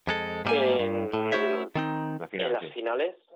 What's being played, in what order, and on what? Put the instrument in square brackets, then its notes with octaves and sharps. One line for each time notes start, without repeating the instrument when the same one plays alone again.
[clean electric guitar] F2 G#3 A4
G#2 B2 G3 A#3 G#5
G2
A2
A3 E4 F#4 C5 C#5 E5
D#3 C4 D#4